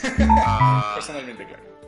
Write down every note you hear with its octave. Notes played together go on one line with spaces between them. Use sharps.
C#2 A3
A5 A#5
G1
C3 B5 B6